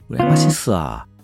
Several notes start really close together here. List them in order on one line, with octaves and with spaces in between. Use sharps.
F4 B3 C#4 D#3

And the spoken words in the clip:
羨ましいっすわ。